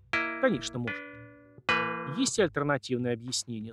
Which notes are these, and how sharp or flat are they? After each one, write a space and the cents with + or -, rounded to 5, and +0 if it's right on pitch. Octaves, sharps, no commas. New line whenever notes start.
A#3 +0 E4 +10 D#5 +0
D4 -25 B4 +0
E3 +30 A#3 -25 B4 +0